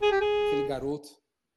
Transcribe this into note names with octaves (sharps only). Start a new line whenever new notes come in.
G#4
G4
G#4